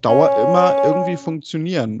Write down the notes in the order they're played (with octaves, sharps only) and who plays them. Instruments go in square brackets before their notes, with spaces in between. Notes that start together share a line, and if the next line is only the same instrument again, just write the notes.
[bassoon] C#4